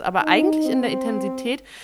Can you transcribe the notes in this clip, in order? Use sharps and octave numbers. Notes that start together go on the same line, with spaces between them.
D#4
C4